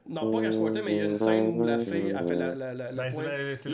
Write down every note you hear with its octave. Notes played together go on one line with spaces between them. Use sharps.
A2
G#2
A2
A#2
G2
F2